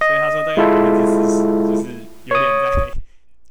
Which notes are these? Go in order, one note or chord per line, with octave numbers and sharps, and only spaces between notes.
D#5
G#3 E4 F4 A4
C#5 D#6